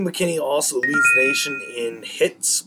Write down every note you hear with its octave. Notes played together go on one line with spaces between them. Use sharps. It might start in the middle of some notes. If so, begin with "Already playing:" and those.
A#6
F6
D#7
D#7
D#7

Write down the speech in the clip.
McKinney also leads the nation in hits